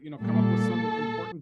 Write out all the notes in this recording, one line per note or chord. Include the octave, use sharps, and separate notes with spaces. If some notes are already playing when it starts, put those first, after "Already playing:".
A#2 G3 A#3 A4